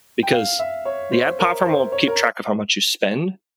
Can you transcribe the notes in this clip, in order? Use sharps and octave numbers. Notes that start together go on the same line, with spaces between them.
G5
F5
E5
C#5
C5
A#4
C5
C#5
A#4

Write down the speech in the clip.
because the ad platform will keep track of how much you spend.